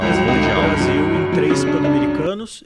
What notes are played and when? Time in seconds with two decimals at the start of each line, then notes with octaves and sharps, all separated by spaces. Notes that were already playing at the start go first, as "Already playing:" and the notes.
Already playing: C#2 G3
0.11 F#3
0.28 C#2
0.46 C#2
0.63 G2
0.80 F#3
0.97 G2
1.15 F#3
1.32 F#3
1.50 C#3
1.67 D4
1.84 D4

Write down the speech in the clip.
representei o, mundial, o Brasil né? em três pan-americanos